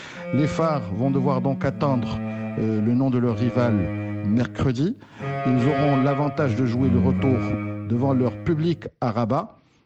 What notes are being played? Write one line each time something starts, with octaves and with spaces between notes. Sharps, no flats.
F3
F#3
A2
G#2
C#3
C#3
G#2
F#2
G#2
G#2